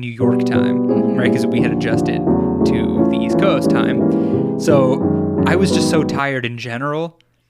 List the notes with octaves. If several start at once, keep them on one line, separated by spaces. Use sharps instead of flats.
B2 G3 B3
B2 G3 B3
A#2 G3 C4 E4 G#4
A#2 G3 C4 E4 G#4
D#2 D3 F3
D#2 D3 F3
E2 C#3 F#3 A3
E2 C#3 F#3 A3
E3 A3 C#4 F4
E3 A3 C#4 F4
G#2 E3 G3 A#3 C#4
G#2 E3 G3 A#3 C#4
C3 E3 G#3
C3 E3 G#3
F#2 D#3 G#3
F#2 D#3 G#3
G#2 D#3 F#3 B3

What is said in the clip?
new york time mm-hmm. right because we had adjusted to the east coast time so i was just so tired in general